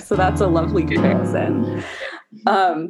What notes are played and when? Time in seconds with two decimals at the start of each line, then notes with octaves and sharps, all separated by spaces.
0.13 E2 D3
0.95 G#2 C#3 F3 F#3 B3 D#4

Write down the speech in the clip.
so that's a lovely comparison.